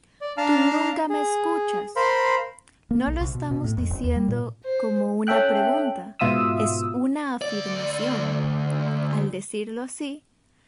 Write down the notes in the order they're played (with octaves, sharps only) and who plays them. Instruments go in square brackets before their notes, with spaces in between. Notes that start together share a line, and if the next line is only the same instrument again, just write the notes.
[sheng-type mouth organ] D5
D4 F5 A5 A#5 F6
G#4
A#4 C5 F5 B5 C6
[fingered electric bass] A#3
B1
C2
B2
B2
A2
F2
F#1
D#2
G3
A#2
[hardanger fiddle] C5
[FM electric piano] C#4 A4 E5 G5 F#6
G#2 B2 F4 E5 D#6 E6
[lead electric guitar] D2 D5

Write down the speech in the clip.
Tú nunca me escuchas. No lo estamos diciendo como una pregunta, es una afirmación. Al decirlo así,